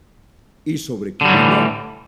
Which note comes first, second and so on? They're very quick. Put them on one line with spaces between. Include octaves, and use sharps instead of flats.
D3 G3 F#3 A2 E3